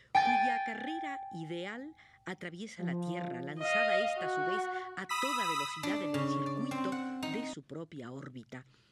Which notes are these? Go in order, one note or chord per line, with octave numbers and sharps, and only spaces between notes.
G5 G#5 A6
F3
D#5 F5
F#4
B5 D#6 E6 B6
D4
C#3
D5
C4
F#5
D#4